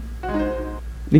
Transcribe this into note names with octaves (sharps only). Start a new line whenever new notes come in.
F#4
G#3
D#4
C5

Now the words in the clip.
You